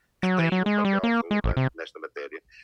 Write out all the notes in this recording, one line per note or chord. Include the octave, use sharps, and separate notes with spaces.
F#3
E3
F#3
G#3
G3
A#3
G#3
A1
C3